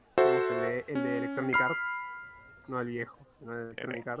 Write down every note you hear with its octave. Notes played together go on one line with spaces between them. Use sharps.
F#4 A4 C5 E5
C#4
B5 F6 C7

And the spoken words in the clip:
digamos, el de, el de Electronic Arts. No el viejo, sino el de Electronic Arts.